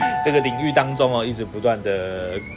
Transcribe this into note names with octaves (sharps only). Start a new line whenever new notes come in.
F#5 A5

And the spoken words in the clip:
这个领域当中哦，一直不断的